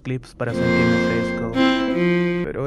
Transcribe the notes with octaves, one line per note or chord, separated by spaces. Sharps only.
F2 A#3 C5
C4 E4
F3